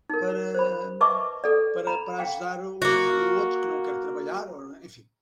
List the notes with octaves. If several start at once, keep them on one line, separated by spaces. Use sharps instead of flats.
D#4 A#4
C5 B5
B4 D#5 E5 A5 C#6 D6
A4 D5
A#5 B5
F5 G5
A#3 F#4